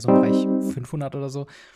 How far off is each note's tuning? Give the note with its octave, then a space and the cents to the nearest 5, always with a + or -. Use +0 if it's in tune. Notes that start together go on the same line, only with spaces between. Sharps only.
G3 +0 C4 +0 D#4 +0